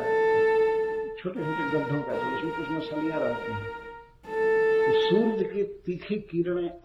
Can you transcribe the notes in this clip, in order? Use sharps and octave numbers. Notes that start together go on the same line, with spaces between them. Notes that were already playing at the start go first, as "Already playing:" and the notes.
Already playing: A4
A#4
A#4
A#4
A#4
A4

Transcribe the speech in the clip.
जाता है। छोटे छोटे गड्ढों का जो, उसमें कुछ मछलियाँ रहती हैं। तो सूर्य की तीखी किरणें